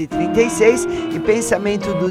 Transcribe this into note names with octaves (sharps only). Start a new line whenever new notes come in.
G#3 D#4 F4
F3
F4
E4 F#4
F2
A#2 F4 G4
A#2
E4 F#4
A#2
A#2 A#4 C5
A#2
G3
F#2 B4 C#5